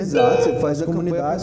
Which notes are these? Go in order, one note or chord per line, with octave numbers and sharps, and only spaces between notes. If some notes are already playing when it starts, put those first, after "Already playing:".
A#4 B4 F#5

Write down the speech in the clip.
Exato, você faz As a campanha comunidades.